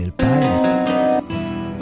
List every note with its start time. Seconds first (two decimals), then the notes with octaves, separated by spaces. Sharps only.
0.19 F#3 C4
0.42 B3 D#4
0.64 F#3
0.87 B3 D#4